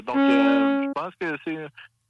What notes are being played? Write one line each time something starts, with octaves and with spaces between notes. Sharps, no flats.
C#4